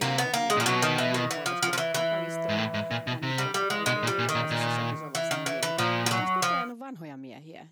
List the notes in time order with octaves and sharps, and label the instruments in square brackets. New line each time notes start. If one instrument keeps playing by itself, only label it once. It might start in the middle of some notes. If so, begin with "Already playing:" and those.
[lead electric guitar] C3 [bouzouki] A#3
[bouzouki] B3
A#3
G#3
[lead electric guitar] A#2 [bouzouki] F3
[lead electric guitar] B2 [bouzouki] F#3
[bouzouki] D#3
E3
D#3
E3
F3
F3
F3
E3
E3
[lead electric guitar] G#2
A2
G#2
A#2
B2
C3
[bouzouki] G3
G3
G#3
[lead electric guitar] B2 [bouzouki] G#3
[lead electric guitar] A#2
[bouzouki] G3
[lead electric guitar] A#2
[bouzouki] D#3
[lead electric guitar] A#2
A#2
[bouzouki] E3
D#3
E3
E3
[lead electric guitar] A#2 [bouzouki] F3
[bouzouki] F3
F#3
F3